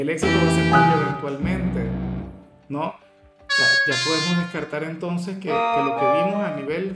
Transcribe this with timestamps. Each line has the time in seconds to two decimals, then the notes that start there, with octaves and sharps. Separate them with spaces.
0.23 F2 E3 A3 A#3 C#4 G4
0.72 C3 D#3 F#3 G#5 D#6 F#6
1.42 C2 F#2 F#3
3.49 C#5
3.91 F4
5.48 A#3 D#6
5.96 D5 G#5
6.30 D#5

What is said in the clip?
el éxito va a ser tuyo eventualmente, ¿no? O sea, ya podemos descartar entonces que, que lo que vimos a nivel